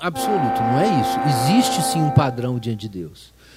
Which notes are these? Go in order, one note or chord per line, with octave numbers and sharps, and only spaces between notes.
F#2 A#2 C4 G5